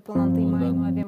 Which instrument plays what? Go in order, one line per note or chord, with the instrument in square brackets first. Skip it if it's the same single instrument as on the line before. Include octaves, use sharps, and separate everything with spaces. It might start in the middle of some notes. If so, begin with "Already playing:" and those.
[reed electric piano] G2 F3 C4